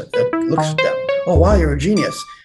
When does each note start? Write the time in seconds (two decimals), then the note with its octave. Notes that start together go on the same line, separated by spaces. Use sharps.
0.14 B4
0.33 E4
0.58 D#3
0.78 C5
1.09 C#5
1.35 E2
1.51 C#2
1.97 D6